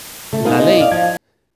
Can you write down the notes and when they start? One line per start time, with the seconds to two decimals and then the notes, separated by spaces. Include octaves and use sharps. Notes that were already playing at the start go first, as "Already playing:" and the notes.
0.33 C#3 A3
0.45 B2 G#3 D#4 A#4 F5
0.59 E4 D#5
0.77 D5 F5
0.91 F3 G#6